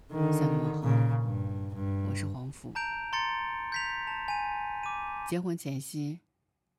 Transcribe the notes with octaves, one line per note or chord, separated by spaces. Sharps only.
D3 D#3
A#2 C#3
G2
G2
A5 A#5 G6 D7 F7
A#5 C6 G6 A6 C#7
G6 B6 F7
A5 F7
G#5 D#7
D6 D#7